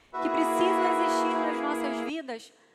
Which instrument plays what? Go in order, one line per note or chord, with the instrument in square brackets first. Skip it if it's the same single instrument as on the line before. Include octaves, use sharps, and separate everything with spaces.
[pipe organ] A#3 E4 G#4 [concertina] F#4 B4 E5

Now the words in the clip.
que precisam existir nas nossas vidas